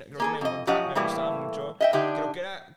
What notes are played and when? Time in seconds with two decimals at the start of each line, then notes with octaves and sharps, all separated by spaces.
0.20 A#3 G#4 A4
0.41 F2 D#5
0.67 F#2 F3 C#4 G4 D#5 F#5
0.95 A2 E3 G3 A3 A#3
1.80 D#5 E5 G5
1.93 D3 D4 D#4 G4